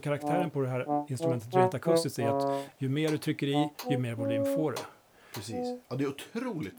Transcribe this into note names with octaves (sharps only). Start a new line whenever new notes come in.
D3
D3
E3
F#3
E3
C#3
D3
B3
C#4
B3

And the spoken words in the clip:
karaktären på det här instrumentet rent akustiskt är att ju mer du trycker i, ju mer volym får du. Precis. Ja, det är otroligt